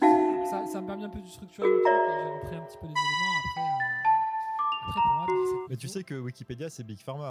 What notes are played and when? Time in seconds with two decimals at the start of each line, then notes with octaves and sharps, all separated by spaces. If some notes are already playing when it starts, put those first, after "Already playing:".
0.02 C#4 D#4 F#4 E5 F5 A5
1.62 F#4 G#4 A#4
1.85 C#5 D5 E5 A#5
2.95 B5
3.57 G5
3.80 A6
4.05 A5
4.59 D6
4.72 F7
4.97 A#5
5.28 F#4